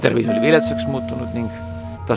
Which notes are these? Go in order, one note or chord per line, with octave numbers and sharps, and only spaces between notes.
A#3 E5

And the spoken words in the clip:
tervis oli viletsaks muutunud ning ta